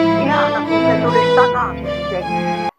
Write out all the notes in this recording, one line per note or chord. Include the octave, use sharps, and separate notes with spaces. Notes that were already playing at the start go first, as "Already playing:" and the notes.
Already playing: A1 G#2 F3 E4
D4
A1 G#2 E3 A3 C4 E4
B4
D2 C3 F3
D5
G#2 F3 A3 G#5